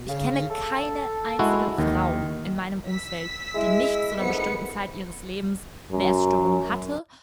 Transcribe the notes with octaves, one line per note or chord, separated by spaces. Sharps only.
C#3
A4
G#3 E4 F#4
D#2 D#3
E6 B6
G#3 E4
C2 F2 G#2 B3 C#7
F#2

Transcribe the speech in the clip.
Irgendwie. Ich kenne keine einzige Frau in meinem Umfeld, die nicht zu einer bestimmten Zeit ihres Lebens eine Essstörung hatte